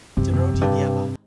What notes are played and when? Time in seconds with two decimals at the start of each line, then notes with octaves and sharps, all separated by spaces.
0.17 F#2 C3
0.34 C3
0.54 F#2
0.61 G2